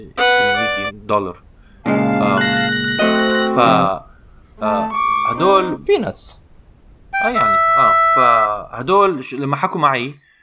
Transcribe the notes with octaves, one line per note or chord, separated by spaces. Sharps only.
B4 F#5
D5
A#2 C#3 G#3 F5 A5
F#6 A#6
A3 C4 F#4 D#5
F2 C3
A3 A5
C#6 D6
C4 D#4
G5
E5